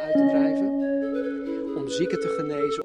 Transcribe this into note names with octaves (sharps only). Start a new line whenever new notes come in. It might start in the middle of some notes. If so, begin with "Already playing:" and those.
Already playing: D#5
C#4
C#5
A4
B4
A4
E4
G#4
B4
B4
A4